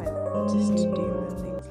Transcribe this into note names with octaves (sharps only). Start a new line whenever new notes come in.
D#5
D5
C#5
G#3 C5
G#3
F3
F#3 C#5